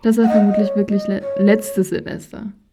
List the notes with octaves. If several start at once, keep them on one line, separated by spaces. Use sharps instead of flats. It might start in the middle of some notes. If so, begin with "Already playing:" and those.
F#5
D#5
F#5
D#5
C#5
D#5
C#5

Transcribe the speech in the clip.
Das war vermutlich wirklich le letztes Silvester.